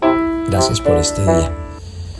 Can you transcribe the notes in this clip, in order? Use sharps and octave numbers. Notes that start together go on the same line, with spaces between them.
C3 E4
C3
D3 D4
E3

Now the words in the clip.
gracias por este día.